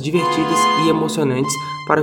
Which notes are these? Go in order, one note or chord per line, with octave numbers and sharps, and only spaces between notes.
B3 F4 G#4 C6
C6
C6